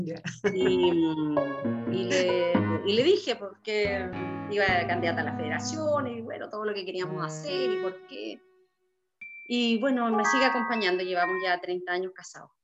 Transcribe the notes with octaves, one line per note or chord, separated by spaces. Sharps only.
C#7
F2
A#5
C#5
A#2
A#2
B4
G#2
F2 B3
G#2 E3 C#4
G#2 C3 A#3 G4
B3
B2
D#3
F#4
D7
G#4 F#5 G#5 D6
A#5 C#6 D#6 G6 G#6 B6
E7
C6 A#6 D7